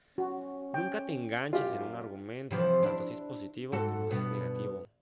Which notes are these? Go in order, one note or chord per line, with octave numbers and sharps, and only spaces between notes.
C#4 F#4
G5
F#2 F4 G4
C3 E3 F3
D4 E4
G#2 F#4 A4
G2 B2 B3